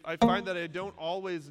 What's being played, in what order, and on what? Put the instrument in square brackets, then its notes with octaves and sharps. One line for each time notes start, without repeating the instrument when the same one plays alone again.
[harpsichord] A#3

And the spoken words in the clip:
I find that I don't always